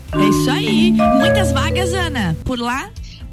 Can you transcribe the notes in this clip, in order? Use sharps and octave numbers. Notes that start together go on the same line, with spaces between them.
D#3 D4 F#4 C6
A3
D#5 F5 D6
E2 A#2 C#5 G#6
B4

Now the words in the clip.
É isso aí. Muitas vagas, Ana, por lá?